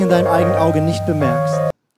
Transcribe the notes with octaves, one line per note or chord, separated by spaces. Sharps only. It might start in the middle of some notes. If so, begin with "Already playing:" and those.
Already playing: C4 A#4 C#5
G2 C5 D#5
C#5 F5
G2
D#5 G5
C2 D#5 G5
C2
F3
D#3 C#5 F5
D#3
C5 D#5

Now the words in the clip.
in deinem eigenen Auge nicht bemerkst?